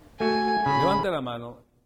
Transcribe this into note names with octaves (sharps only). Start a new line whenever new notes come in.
A3 F#4 G#5
C#3 B5